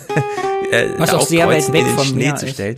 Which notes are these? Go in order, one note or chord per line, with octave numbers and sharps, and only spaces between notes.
G#4
F#4
G4
G4
G#4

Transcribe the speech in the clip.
äh, Was auch sehr weit weg vom Schnee Meer zu stellen.